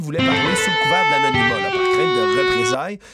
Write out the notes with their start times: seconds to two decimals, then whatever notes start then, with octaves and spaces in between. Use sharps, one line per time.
0.19 C4
0.32 A4
0.45 B4
0.58 A4
1.35 G4
1.73 F#4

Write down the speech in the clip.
voulait parler sous le couvert de l'anonymat par crainte de représailles.